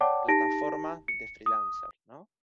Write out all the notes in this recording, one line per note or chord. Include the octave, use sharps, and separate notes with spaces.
C#5 D5 F#5 G5 A5 D6
D#4 G4 A5 A#6 D7
C#7
D#6